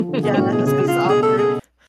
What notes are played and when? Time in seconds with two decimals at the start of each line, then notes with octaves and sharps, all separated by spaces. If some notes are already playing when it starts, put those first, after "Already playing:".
Already playing: F3
0.08 D3
0.23 B2 G#4
0.37 A2 F#4
0.52 B2 G#4
0.65 C#3 G#4
0.88 F4
1.09 B2 G#4
1.23 A4
1.38 G#4